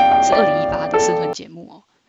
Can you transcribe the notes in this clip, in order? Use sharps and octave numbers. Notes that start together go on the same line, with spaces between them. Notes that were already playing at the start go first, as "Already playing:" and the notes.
Already playing: F2 C3 D5 F5 G5
G5
D5
A4